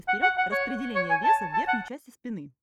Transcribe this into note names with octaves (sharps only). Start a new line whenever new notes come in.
F#5
F#5
F#5
C#5
C#5
G#5
A5
A5
F#5